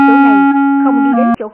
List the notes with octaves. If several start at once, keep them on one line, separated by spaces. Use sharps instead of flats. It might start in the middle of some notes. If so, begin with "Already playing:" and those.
Already playing: C#4
C#4
A#3